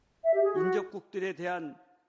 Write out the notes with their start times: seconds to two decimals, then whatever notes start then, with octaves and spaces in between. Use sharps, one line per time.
0.24 E5
0.34 G4
0.44 G#4
0.54 F#4